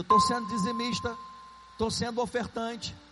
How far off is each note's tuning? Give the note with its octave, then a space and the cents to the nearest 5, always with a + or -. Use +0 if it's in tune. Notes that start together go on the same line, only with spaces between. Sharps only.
C6 -5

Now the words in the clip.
Eu estou sendo dizimista, estou sendo ofertante,